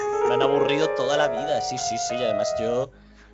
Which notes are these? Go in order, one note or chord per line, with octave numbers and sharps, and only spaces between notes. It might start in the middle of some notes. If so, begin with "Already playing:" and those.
Already playing: G#4
A4
A#4
A4
C5
C#5
D5
E5
F#5
F5
D#5
E5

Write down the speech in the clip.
Me han aburrido toda la vida. Sí, sí, sí. Y además yo.